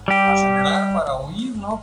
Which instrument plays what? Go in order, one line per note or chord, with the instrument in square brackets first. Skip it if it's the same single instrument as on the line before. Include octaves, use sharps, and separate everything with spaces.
[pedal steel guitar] G3 G4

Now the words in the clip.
acelerar para huir, ¿no?